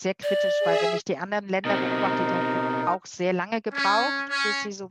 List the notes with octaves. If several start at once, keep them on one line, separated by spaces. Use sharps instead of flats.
D5
G#4 E5
B2 C4 D#4 A#4
C#4
C#4